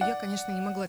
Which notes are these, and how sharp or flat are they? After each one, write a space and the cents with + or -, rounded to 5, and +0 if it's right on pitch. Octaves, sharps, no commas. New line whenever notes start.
D5 +0 F#5 +0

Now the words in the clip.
я, конечно, не могла